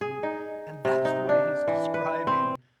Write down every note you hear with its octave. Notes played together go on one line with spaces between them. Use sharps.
G#4
D#4
C3
D#4
D4
E3
B4
C4